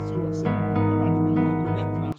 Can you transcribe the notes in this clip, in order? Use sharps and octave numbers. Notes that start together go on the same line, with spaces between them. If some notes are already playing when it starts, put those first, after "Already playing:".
Already playing: G#1
E3
G#1 G#3 B3
G#2 B3 D#4
E3
E3 B3 D#4
G#2 B3 D#4
E3